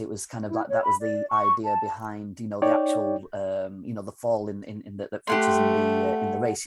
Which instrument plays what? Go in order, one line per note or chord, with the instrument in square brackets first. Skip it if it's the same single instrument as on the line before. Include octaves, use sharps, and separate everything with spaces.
[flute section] E4
C#5
B5
D5
C#6
A5
[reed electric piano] D#4 C#5 D5 G5
[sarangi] A3 [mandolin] G4 F#5 C6